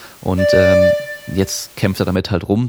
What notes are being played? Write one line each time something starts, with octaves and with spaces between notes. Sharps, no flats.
D5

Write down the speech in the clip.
und ähm, jetzt kämpft er damit halt rum.